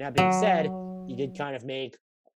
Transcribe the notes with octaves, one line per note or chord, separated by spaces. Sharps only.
F#3